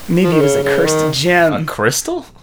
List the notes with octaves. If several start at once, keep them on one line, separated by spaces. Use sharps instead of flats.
F3
D#3
C#3
C#3
D#3